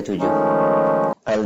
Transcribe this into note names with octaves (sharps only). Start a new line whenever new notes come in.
D#3 F3 G#3 A3 C#4 D#4